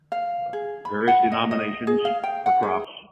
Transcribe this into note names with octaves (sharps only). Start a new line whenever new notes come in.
F5
G#4
B5
F#5
D#5
D#5
G#4
F5
G5
F#5
G#4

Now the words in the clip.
uh, various denominations for crops